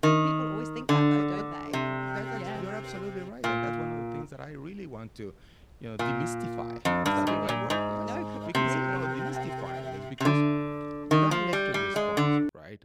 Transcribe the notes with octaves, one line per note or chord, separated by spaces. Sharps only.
D#3
D3
C3
A#2
A#2
F2
G2
G#2
A#2
G#2
C3
C3
D3
D#3
F3
G3
G3
G#3
D3